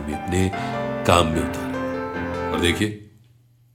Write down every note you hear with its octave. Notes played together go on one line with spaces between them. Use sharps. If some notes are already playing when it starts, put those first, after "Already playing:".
Already playing: A1 A2 F3 D4
G5
C2 C3 A3 F5
D5
G1 F2 C3 F3
C5
A4
F1 F2 F3 C4 C5
A4
G4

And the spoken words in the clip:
में, अपने काम में उतारा। और देखिए,